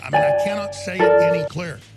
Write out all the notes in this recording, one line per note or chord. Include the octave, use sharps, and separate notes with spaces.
D5 G#5
A4 A#4 D5